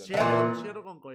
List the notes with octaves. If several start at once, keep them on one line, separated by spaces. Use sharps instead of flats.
A#2 D3 E3